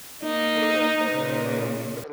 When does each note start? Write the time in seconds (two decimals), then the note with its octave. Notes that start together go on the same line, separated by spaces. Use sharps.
0.24 A#3 D#4
1.12 A#2 C#3